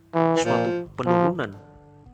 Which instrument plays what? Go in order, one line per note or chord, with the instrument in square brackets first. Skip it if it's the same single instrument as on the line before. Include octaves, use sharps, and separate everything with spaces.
[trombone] E3
[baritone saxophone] E3
[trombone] A#2 [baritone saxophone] F3
[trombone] F3